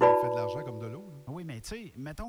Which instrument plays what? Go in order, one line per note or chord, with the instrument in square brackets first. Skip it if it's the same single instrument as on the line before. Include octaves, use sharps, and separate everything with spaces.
[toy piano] E4 F#4 B4 D5 A5 B5